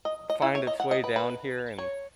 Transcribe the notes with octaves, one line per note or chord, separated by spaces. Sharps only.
D#5
D#5
E4
C#5
D#5
F#5
D#5
B4
B4
C#5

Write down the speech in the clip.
find its way down here and